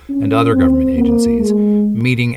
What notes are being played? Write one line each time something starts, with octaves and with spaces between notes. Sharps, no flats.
C#4
C4
A#3
G#3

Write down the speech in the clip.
and other government agencies meeting